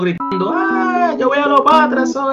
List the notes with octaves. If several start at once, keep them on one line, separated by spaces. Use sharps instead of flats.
C#4 B5 E6
E4 G#4
B3
G#4
C#4
G#4
B3
E4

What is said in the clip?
gritando, ¡ah! Yo voy a Leopatra, eso